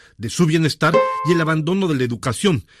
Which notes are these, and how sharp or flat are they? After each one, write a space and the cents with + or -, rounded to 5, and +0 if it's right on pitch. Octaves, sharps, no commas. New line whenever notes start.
A4 +0 C5 +0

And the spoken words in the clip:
de su bienestar y el abandono de la educación,